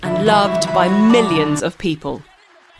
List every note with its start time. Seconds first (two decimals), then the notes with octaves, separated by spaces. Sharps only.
0.05 D3 E4
0.16 E3
0.26 F#3 B4 E5 B5
0.36 G3
0.47 F#3 E4
0.60 E3
0.67 B4 E5 B5
0.74 F#3
0.88 F#4
1.09 A4 D5 A5
1.29 D3 F#4